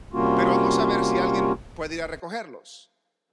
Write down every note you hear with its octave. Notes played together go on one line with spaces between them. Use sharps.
C3 G3 A#3 C#4 F4 F#4